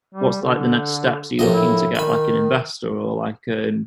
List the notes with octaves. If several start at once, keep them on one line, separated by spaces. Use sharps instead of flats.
G3
D3
A#1 A2 C3 D#5
E4
D#3 G#5 B5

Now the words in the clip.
what's like the next steps? Are you looking to get like an investor or like